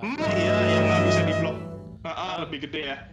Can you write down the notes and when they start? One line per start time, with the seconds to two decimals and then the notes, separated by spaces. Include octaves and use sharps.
0.19 G2 E3 F#3 A3 D#5 E5